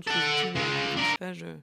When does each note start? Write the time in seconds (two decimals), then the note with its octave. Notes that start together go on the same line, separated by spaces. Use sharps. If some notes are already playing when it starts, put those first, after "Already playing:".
0.07 A4 F#5
0.56 C#3 G#3
0.97 D4 A#4